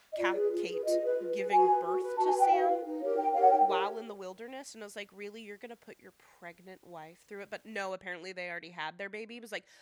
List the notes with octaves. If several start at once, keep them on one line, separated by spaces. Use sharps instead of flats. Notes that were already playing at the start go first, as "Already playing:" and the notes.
D#5
F4 D5
G#4 B4
F4
G#4 B4
F4 D#5
G#4 B4
F4
G#4 B4
F#4 G#5
B4
F#4
B4
F#4 A5
G#5
B4
G5
F#4 F5
B4
D#4
G4 A#4 C#5
D#4 G5
G4 A#4 C#5 F5
F#5
D#4 G5
G4 A#4 C#5